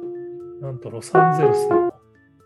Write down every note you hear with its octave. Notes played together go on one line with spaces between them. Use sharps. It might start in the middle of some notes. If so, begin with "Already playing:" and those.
Already playing: F4
F#4
G#4
F4